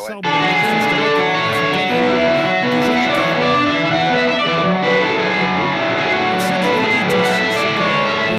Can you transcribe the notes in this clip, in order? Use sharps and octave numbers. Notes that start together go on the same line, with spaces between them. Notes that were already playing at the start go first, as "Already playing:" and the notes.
D4 A4
G#4
F#3 F#4
G#4
A3
D3
G#4
D4 A4
F#3
A3 C#5
D3 C#5
F#3
B3
E4
F#3
F#3
B3
E4
F#5
F#3 E5
D5
E3 C#5
B3
D5
D4
E5
E3
E5
E3 F#5
B3
E5
D4
E5
D5
E3
F#3
C#4 B4
E4 A4
F#3 G#4
F#3
C#4
E4
F#3
G#4
A2 F#4
F#3
D5
A3 C#5
A2 B4
A4
A2 G#4
F#3
B4
A3 F#5
E5
A2
E4 D5
G#3
C#5
C#4
E5
A2